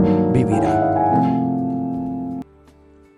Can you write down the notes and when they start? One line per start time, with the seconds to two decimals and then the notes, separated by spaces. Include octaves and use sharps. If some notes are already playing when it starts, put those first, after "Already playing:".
Already playing: G2 D#3 F#3 A#3 D#4
0.52 G#2 D#3 G#3 C#4 E4 F5 G5
0.66 E5 F#5
0.81 D#5 F5
0.96 F#5 G#5
1.11 C3 F3 A3 F#5 G#5